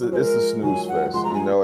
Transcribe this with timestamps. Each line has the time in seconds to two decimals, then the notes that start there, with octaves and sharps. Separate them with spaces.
0.01 F#3
0.12 F3 G#3 A#4 C5
0.63 D#3 F#3 G#5
0.88 F#5
1.14 F3 G#3 C6
1.24 A#5
1.34 G#5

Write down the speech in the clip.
a it's a snooze fest. You know,